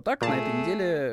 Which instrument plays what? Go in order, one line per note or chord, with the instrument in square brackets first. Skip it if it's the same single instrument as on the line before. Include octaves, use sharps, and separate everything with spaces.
[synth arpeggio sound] A#2 A5 [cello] A3 G#4